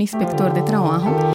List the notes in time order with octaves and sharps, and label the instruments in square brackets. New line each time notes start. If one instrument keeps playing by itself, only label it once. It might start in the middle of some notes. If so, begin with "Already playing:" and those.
[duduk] A3 [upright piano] G4
[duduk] F3 [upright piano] F4
[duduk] D3 [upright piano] G4
[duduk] D3
[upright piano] G4
[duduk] D#3 [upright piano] F4 A4
[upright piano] G4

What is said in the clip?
inspector de trabajo,